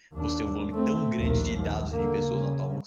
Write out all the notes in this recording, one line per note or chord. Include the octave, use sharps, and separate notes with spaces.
D#2 D4
A3 C4
A#1 D#2
D3 A#3
C#3